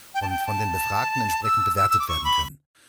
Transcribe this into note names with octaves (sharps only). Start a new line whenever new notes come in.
G5
A5
G5
A5
E6
E6
E6
D6
C#6
B5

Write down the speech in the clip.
und von den Befragten entsprechend bewertet werden können.